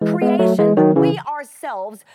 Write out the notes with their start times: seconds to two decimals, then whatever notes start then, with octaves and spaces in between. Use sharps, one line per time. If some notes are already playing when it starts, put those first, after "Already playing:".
0.01 E3 G#3
0.22 G#3 B3
0.39 F#3 A3
0.59 E3 G#3
0.77 D#3 F#3
0.96 C#3 E3